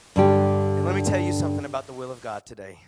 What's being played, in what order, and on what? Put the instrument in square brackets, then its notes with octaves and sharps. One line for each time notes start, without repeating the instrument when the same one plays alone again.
[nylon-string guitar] G2 D3 G4